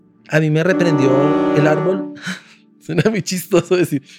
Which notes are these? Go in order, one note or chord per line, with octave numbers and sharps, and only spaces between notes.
D#3 F#3 D4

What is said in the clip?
a mí me reprendió el árbol. Suena muy chistoso decir,